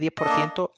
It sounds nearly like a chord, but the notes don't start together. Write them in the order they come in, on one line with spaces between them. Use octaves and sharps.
D#5 A4 D4 A#3